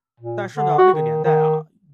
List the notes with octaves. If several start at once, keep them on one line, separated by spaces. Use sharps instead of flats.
A#2
D3
F#4
D#3
D#3